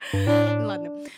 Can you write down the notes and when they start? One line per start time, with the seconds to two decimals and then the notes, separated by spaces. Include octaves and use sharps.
0.14 G2
0.27 A2 D4